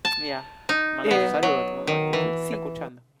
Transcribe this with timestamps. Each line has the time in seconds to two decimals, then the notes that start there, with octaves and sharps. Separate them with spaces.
0.05 A5
0.69 D#4
1.11 B3
1.43 F#3
1.87 D#3
2.13 E3